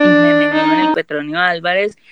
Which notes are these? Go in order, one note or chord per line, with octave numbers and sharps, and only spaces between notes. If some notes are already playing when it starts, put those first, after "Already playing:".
Already playing: D4
D#4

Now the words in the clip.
y me meneo en el Petronio Álvarez.